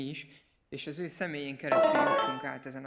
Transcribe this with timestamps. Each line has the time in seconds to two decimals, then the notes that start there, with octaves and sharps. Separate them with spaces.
1.72 E5
1.83 D#4
1.95 D4
2.07 C#5
2.18 A4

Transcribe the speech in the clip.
is, és az ő személyén keresztül jussunk át ezen